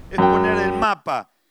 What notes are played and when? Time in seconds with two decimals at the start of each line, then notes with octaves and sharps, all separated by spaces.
0.18 F#2 G5